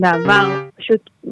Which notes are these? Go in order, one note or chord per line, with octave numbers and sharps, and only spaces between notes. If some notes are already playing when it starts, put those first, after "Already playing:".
A#4
C#3
G4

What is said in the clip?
בעבר, פשוט